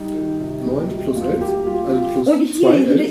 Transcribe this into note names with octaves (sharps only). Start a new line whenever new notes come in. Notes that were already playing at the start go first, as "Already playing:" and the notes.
Already playing: G3 D#4
D#3
C3
D2
G3
D2 F4
A#3 G4
G3 F4
D3 F4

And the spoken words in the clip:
9 plus 11. Also plus Und hier, 2, hinter 11.